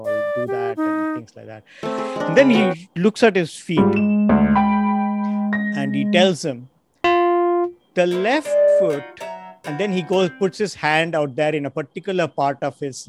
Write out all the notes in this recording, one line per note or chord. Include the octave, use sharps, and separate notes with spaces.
D5
G4
D#4
A3 C4
G#4
G#3 D4
C#3 B5
B3 C#4 F#4 G5
G#2 G3 F4
G#3 E7
D2
G5 B5
A#6
F4
A#3 E4 B4 C5
G#3 D4 D5 D#5
D#4 F4 F#4
F#3 E5 A#5
E3 F3 F#4
C4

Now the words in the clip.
all do that and things like that. And then he looks at his feet and he tells him, the left foot, and then he goes, puts his hand out there in a particular part of his